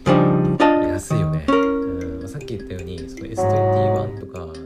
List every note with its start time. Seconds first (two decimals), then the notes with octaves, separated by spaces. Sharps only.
0.06 C#3 F3 G3 D4 D#4
0.60 D4 F4 D#5 A5
1.10 D#3
1.48 C#4 A#4
3.38 G#2 F#3